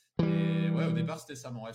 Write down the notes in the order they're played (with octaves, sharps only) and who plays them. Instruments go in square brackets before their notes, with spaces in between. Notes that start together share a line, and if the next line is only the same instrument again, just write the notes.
[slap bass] E3 G3